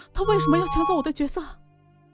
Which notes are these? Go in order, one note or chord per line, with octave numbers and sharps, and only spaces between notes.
D#3 A#4 C#6
G#5 C#6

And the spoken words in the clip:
他为什么要抢走我的角色？”